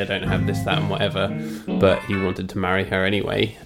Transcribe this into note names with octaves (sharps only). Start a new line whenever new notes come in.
G#1 F2 C4 F4 G4 B6
D#3 D#4 C5
A2 D#3
G2 F#3 G#3 A3 B3
B4 D5 A5 C6
C#5 D5 F#5 A5 C#6 E6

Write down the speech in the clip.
I don't have this that and whatever. But he wanted to marry her anyway.